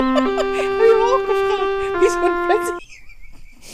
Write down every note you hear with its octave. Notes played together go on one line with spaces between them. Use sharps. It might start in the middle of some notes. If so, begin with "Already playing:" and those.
Already playing: C4
G4
G4
G4
F4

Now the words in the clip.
Habe ich aber auch gefragt, wie so ein plötzlich